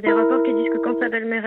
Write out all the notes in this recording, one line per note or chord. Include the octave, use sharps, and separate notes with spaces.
E4 A#4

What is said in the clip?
des rapports qui disent que quand sa belle-mère